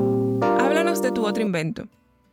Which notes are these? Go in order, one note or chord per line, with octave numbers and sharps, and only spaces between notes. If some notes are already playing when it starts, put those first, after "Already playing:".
Already playing: A#2 G3 C4 G4
G3 D4 F4 A#4 D5